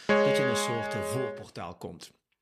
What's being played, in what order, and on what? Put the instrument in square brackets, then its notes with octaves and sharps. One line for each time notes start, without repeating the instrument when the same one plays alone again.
[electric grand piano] G#3 C#5